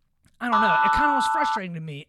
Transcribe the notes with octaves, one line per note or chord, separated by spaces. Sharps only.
A5 B5 D6 E6 F#6